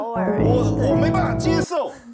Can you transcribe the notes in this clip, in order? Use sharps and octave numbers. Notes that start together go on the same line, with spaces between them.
F#3
G#3
A1 G#2 E3 A3
B1 A2 E3 E4
A2 E3 F#4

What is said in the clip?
我我没办法接受，